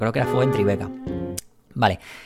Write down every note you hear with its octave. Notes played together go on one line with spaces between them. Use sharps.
B2 D4 G#4
C4
F#2 C#3 F3